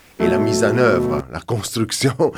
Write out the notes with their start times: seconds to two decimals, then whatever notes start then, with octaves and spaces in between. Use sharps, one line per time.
0.20 B2 F#3 A3
0.87 B2